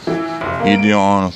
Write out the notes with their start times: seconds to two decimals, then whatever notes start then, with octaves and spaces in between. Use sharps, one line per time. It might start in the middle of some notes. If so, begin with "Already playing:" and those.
0.07 E3
0.41 F1
0.60 A#3
0.76 D7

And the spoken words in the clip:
Idi ono